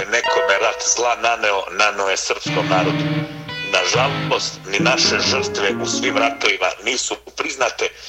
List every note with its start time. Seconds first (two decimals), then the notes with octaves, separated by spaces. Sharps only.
0.24 B4 E5 A#5
2.47 D#3 D4
3.49 B4
3.95 D#3 C4
4.79 E3
5.05 F1
5.24 G2
5.37 G#4
5.70 A#2
5.93 C#4
6.07 C#4
6.25 F5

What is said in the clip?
je nekome rat zla naneo, naneo je srpskom narodu. Nažalost, ni naše žrtve u svim ratovima nisu priznate,